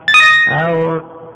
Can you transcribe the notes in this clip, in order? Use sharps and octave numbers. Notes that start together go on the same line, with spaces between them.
A6
D#6
A#6